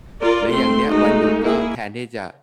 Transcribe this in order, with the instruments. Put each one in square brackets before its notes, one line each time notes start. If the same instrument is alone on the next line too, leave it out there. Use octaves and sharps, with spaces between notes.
[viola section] F4 A#4 D5
A3 C4 C6
G#3 A3 D#4 F#4
A#3 E4 G#4